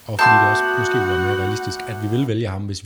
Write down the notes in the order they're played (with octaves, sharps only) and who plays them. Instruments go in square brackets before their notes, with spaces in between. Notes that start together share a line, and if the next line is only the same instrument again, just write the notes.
[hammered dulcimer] A3 B3 [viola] F#4 F#5 [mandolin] A5 C6 [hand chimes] D6 G6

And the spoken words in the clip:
Og fordi det også måske ville være mere realistisk, at vi vil vælge ham, hvis